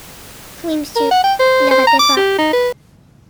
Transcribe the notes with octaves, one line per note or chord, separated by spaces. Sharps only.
A#4
F#5
G5
C5
C5
A#5
D6
G4
D#4
B4